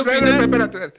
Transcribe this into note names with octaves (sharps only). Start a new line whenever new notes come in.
C2